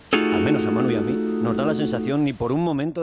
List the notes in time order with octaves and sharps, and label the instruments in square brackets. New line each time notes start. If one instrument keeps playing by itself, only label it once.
[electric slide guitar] A3 D#4 F4 F#4 G#4 A4